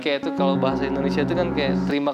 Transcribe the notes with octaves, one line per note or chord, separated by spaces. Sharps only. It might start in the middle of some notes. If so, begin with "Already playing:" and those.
C#4
F#3
C3
C2
C#4
F#3
C3
C2
C#4
F#3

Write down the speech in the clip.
kayak itu kalau bahasa Indonesia itu kan kayak terima